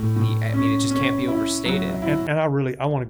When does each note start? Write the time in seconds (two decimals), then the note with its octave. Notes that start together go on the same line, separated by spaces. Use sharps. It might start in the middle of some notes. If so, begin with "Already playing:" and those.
Already playing: A2
0.16 A2
0.54 C#4
0.91 C#4
1.28 E4
1.65 F#3
2.02 E4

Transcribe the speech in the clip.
the i mean it just can't be overstated And and I really I want to